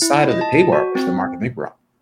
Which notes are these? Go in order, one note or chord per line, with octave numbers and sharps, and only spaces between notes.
E4
D#5
A5
F#4
C4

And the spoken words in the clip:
side of the table is the market maker on?